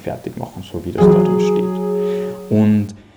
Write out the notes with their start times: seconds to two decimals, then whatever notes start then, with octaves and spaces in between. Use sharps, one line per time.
0.98 F#3 G#4